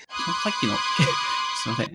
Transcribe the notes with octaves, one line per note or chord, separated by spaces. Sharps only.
B5 C6 D6 D#6 F#6 G#6